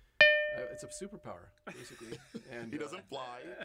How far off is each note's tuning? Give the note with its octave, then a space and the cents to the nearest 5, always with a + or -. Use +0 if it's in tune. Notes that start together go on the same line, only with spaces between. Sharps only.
D5 +40